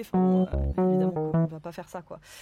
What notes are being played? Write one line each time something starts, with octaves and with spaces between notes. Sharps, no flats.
F#3
C#2
F#3
D#3
E3